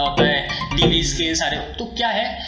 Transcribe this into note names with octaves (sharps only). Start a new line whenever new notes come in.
C6
F2 C3 D#3 A#3 A#5 D6
D6
C6
A#5 D6
F2 C3 D#3 A#3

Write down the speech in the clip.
होता है टीवीज के हम्म। सारे। तो क्या है